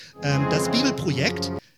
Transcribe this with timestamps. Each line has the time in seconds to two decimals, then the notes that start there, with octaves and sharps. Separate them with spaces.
0.15 F2 C#3 E3 G#3 C4 G#4
0.91 F#2 C#3 F3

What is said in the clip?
Ähm, das Bibelprojekt.